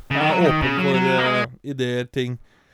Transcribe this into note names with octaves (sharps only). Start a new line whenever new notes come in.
C#3
D#3
F#3
F#3
D#3
C#3
F#3
F#3
A#3
G#3